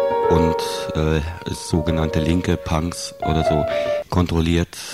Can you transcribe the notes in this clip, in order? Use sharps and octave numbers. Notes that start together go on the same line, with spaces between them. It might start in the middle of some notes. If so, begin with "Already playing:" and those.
Already playing: G4 A#4 C#5
A#4
A4
A#4
D5
C#5
A#4
C#5
F5
F5
E5
D5
D5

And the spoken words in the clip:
und äh, sogenannte linke Punks oder so kontrolliert